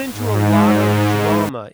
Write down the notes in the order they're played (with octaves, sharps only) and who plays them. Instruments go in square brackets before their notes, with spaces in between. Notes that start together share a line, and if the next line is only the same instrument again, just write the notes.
[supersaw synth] G#2